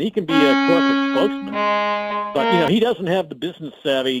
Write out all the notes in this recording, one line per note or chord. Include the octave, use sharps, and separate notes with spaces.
C#4
G#3
A#3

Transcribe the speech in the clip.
He can be a corporate spokesman. But you know, he doesn't have the business savvy.